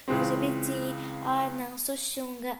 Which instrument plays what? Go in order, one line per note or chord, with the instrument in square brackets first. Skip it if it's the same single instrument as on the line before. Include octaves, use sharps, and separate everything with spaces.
[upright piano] C#2 C#3 E3 G#3 C4